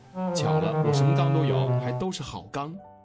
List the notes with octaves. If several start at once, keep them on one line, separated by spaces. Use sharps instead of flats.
F#3
F3
D3
D#3
E3
D#3
D3
C#3
C3
B2
B2